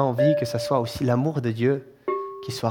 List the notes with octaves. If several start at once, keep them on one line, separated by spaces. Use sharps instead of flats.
D5
G4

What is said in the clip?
envie que ce soit aussi l'amour de Dieu qui soit